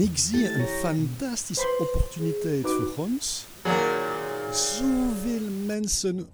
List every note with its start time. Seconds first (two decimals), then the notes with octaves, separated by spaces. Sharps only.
0.03 E2
0.34 E3 A3 G4 A5
0.59 E3 G4 C#5 A#5
0.98 B2
1.57 B4 C5 B5 C6
2.19 G#4
2.64 D#4 F#4 B4 D6
3.65 D#2 A#2 F#3 A#3 G#4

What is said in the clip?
ik zie een fantastische opportuniteit voor ons. Zoveel mensen